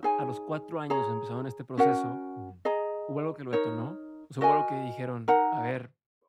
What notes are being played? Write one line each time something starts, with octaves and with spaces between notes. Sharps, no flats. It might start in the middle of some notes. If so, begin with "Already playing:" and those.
D#4 G#4 C#5 G#5
G#4 C#5 A#5
C#4 F#4 A#4 F#5
G#4 D#5 A#5
D#4 A#4 C#5
F#4 A#4 D#5 G#5
D#4 A#4 F#5 A#5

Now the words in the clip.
a los cuatro años empezaron este proceso, hubo algo que lo detonó. O sea, hubo algo que dijeron, a ver,